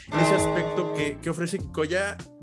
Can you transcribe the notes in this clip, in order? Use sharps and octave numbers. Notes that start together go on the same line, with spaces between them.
D#3 G#3 D4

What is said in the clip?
ese aspecto que, que ofrece Kikoya